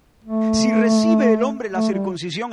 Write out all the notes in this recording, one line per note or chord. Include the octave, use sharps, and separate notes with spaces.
A3
A3
G3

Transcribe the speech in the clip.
Si recibe el hombre la circuncisión